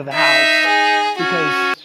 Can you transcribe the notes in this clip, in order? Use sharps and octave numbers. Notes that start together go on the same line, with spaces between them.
D#4 E5
G#4
C#4 F#4